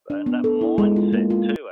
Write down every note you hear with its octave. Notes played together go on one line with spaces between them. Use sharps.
D4
B3
A4
E4
G#3
F4
A#3
F4